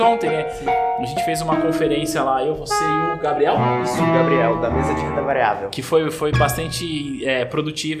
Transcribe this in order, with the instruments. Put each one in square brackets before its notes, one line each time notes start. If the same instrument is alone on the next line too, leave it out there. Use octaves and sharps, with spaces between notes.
[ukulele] A#4 F5 G#5
A#4 C5 F5 F#5
A#4 F5 F#5 A#5
F5
D#4 E4
[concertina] G#4
[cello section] B2
E3
D#2
[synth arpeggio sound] C#2 B2 C#6 G#6 D7